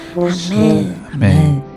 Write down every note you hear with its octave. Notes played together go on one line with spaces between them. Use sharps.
F3
D#3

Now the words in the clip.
阿门。阿门。